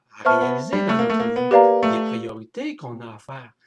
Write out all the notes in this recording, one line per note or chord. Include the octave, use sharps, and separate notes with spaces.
B3 C5 E5 A5 C#6 F6
B3
G3
A3
A#3
A3
A#3
B3
A#3 G4 B4 D5 F5 A#5
A3